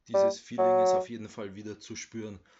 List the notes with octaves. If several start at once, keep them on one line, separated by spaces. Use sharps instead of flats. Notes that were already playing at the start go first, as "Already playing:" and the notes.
G3
F#3